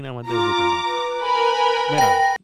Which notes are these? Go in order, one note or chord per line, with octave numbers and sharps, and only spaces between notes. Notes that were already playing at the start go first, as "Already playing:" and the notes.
F4 A#5 D6
B4
A#4 G#5 B5
G5 A#6